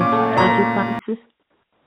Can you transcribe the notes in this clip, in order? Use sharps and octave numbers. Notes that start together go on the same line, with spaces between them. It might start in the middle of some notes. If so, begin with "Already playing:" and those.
Already playing: A#2 C#4 C#6 D6
A3
A#2 A#5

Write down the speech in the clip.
astrology classes?